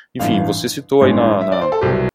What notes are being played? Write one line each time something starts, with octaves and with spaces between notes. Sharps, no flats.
A1 G2 E3 F5
A1 G2 E3 G#3 C#4
E5
D5
C5
A4
C2 B2 F#3 G4